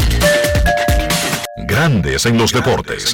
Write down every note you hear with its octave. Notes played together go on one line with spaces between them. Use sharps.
D5 A6
D5 F5 G#6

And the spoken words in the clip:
Grandes en los deportes.